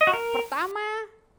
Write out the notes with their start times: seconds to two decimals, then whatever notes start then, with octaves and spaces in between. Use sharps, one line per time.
0.01 D#5
0.07 F#4
0.14 A#4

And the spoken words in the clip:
pertama